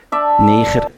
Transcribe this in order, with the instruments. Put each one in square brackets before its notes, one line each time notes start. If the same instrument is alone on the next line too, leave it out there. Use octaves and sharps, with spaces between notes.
[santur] D4 D5 E5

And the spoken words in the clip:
näher